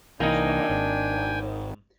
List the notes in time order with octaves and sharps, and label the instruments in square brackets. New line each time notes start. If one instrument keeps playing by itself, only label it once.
[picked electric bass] C2 E3 [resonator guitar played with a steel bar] A#3 D#4 [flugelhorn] D4 [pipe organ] G5 G#5
[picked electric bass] G#1